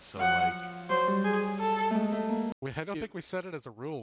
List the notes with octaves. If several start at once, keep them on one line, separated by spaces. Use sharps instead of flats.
F3 F#3 F#5
F#3 C5
G3
G#4
A4
G#3 A3
A3
A#3